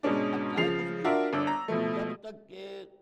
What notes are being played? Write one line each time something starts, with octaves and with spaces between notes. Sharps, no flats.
G#2 B2 G#3 C#4 D4
C#3 F3 C7 F7
D4 F4 F#4 A#4 E5
G1 D4 E6
A#5
B2 F3 A3